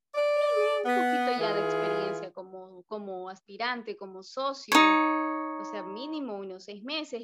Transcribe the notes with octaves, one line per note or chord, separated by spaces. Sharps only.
D5
B3
E3 F4 G#4
D#4 C#5